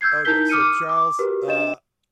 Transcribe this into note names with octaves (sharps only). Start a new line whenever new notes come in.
E6 G6 G#6 C7
D#4 E4 A#4 G6 B6 G7
D6 D#6 F6 C#7 D#7
D6
F#4 G4 A#4 B4
D4 D#5 E7